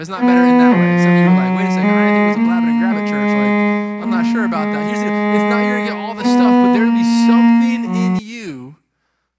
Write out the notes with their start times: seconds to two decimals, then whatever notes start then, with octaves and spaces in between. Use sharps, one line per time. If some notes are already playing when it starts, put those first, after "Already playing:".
0.18 B3
0.73 F3
1.27 F#3
1.83 G#3
2.37 A#3
2.91 G#3
4.01 A#3
4.56 G#3
6.19 B3
6.74 A#3
7.84 F#3